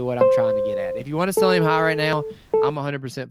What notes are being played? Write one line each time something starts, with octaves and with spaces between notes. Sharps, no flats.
C5
A4
A4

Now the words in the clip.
what I'm trying to get at. If you want to sell him high right now, I'm 100%